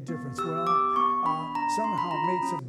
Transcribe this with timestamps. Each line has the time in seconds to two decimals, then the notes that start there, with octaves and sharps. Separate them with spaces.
0.08 B3
0.38 G4 E6
0.67 B3 D6
0.96 B3 C#6
1.26 D4 B5
1.55 D4 A#5
1.84 C#4 C6
1.98 B5
2.11 F4 A#5
2.24 B5
2.43 C#4